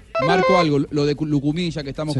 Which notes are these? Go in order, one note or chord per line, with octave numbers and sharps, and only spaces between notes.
E5
C5
G4
F#4
C5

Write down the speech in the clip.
marco algo, lo de Lucumí, ya que estamos Sí.